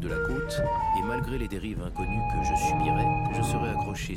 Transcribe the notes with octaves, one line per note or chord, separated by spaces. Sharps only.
A#4
A#4
D5
A#5
A5
A#4
A#1 A#2 G#5
C2 G2
A#1 D#2 D#3
F#2 A2 D3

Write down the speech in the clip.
de la côte, et malgré les dérives inconnues que je subirai, je serai accroché